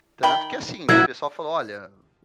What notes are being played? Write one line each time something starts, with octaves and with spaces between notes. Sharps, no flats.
D#3 G5 B5
F#3 A#3 E4 A#4 F#5 E6 G#6